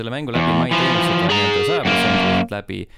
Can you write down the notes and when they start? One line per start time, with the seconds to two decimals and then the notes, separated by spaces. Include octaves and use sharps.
0.35 E2
0.71 E3 F3
1.30 G#4 A#5
1.85 F#2 A#3